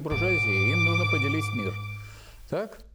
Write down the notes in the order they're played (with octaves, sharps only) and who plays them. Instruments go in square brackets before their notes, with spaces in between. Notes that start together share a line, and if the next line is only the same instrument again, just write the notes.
[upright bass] G#2 [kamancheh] D6